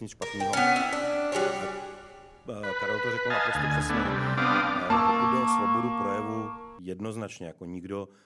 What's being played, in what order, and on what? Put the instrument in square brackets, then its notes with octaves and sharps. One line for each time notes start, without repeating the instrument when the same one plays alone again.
[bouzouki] A#4
G5
B3 C#4
E4
D4
G3 F#4 G#4 C#5
[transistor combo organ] B4
D#5 F5 G#5 A5
D2 G#5
A3 B3 D4
C3 G3
B3 C4 D4 F5 D6 D#6
[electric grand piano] A#3 [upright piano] A5 D6 E6 [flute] C#6